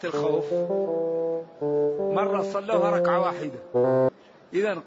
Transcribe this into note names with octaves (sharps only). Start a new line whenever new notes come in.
D3
F3
G3
E3
D3
G3
F3
B2
C3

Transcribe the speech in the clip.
الخوف مرة صلوها ركعة واحدة إذا